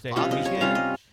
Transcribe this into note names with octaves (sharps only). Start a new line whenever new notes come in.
C3 G3 C#4 F4 D#5
D#5
C#5
C3 G3 C#4 F4 F5
D#5